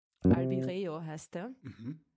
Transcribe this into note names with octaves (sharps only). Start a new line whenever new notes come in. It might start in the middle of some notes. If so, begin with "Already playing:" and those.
F#2
A#2
C3